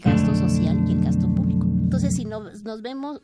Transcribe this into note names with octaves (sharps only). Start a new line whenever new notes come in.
B1 F2 D3 A3 D4